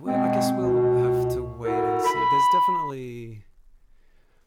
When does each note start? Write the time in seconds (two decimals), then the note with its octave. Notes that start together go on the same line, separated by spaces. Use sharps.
0.05 B2 G#3 C4
0.61 C#2 B2
1.64 E4 F#4 A4 A#4
2.05 B5